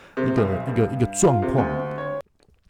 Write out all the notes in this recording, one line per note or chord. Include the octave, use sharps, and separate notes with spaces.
C3
B1
G2
F4
C3
D2
C#5